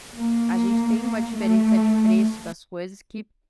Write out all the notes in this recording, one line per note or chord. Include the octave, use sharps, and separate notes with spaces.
A#3
A3